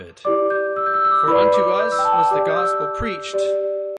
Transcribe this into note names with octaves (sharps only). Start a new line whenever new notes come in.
E4 G4 D5 D6
G6
E6
G6
E6
E6
D6
E4 B4 D5 B5
D6
G6
E6
G5
A5
G5
A5
G4 D5 D6
G6
E6
G4 D5